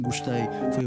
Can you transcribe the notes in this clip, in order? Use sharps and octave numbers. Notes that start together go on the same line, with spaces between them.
D3 G5
G#3 G5
G#5
G5
C3 D#5